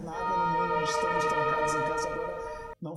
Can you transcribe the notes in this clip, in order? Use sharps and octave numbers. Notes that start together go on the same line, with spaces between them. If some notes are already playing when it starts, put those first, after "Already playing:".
A#4 D#5